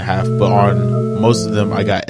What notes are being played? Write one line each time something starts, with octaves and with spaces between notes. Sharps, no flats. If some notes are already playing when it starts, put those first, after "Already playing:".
Already playing: B2
A3 A4
G#3 G#4
A3 A4
A2 F3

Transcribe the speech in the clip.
half, but on most of them I got